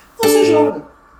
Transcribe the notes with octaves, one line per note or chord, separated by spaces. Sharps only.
D4 A4
A2